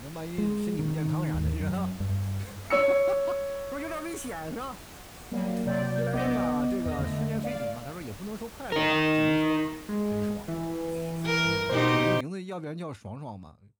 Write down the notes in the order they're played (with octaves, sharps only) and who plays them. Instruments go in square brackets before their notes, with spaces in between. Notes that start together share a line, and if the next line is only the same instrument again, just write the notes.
[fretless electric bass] G#3
D#3
D#2
F#2
G2
[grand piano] C#5 E6 C#7
[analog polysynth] F#3 G3 A#3
C3 F#3 D5 G6
A#1 B3 D#5 D6
E2 D#5
D3 A3
D5 F5
[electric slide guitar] D#4 A#4
[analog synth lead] G#3
E3
[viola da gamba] A#4
[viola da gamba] B2 D#4 G4 [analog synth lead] C5